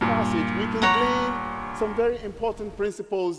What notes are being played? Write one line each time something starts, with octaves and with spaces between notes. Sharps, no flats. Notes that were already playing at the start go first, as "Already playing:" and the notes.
G2 A#2
C#5 F#5 A#5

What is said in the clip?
passage, we can glean some very important principles